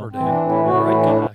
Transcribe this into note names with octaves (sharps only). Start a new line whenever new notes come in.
C4
E3
D4
A2
E4
A2 F#4
E4
E3
D4